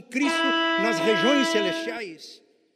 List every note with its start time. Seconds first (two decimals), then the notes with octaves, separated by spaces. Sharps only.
0.23 E4
0.98 E4